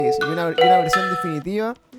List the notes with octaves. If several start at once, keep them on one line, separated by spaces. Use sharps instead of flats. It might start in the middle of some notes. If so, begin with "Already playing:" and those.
Already playing: A4 F#5
D6 F#6
B4 F#5
E6 A6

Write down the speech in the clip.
dicen, y una, y una versión definitiva